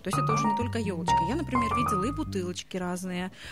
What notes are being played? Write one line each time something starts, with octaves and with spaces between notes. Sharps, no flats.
D3 D#6
D6
G#3
A#5
G2
F3
C2 A#5
C2
F1 C6
D6
D#3
D#6
G1
G2